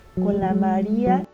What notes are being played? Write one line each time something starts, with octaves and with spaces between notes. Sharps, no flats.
F#3
G#3
F#3
G#3
F#3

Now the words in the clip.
con la María